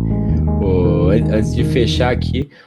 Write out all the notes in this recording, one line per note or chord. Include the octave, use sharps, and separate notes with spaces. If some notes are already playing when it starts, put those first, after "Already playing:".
Already playing: A1
G#3
D#2
G#3
E1
D#3
D#2
G#3
E1
D#3
E2
E1
E1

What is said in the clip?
Oh, antes de fechar aqui,